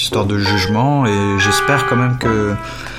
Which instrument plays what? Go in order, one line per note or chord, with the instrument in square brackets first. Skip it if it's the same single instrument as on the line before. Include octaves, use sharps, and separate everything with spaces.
[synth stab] F#2
A#4 G#5 G6
[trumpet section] A3
[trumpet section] G4 G#4 F#5 [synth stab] G#5
[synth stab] C#2 E5 [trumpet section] E4